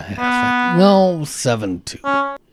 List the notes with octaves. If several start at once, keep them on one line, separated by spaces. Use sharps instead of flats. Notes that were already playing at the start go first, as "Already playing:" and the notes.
B3
C#4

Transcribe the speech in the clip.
a half. I, no, seven two.